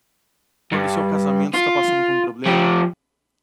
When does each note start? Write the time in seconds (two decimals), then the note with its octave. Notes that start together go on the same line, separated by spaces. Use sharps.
0.72 G2
1.54 F4
2.46 F3 G4